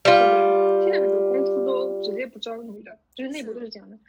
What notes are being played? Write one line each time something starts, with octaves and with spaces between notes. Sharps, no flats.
G3 F4